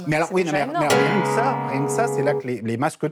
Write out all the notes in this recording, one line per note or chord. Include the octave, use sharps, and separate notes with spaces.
C#3 G#3 A#3 B3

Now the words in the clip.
Mais alors, oui, mais, rien que ça, rien que ça, c'est là que les, masques